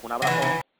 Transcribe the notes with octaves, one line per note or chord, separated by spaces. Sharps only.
F#3
E3
E3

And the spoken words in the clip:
Un abrazo.